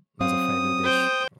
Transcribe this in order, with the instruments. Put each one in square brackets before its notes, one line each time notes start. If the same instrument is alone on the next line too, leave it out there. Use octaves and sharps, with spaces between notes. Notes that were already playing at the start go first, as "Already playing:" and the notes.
[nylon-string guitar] F#3 C4 F5 [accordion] D#6
[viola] C5 G5